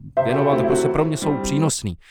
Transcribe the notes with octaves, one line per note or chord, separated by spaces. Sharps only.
C3 C5 E5
G4
F#4 A4
F#3 A3 C4 E4 G4
E4
F#4
E3
G3 C4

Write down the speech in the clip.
věnoval, tak prostě pro mě jsou přínosný.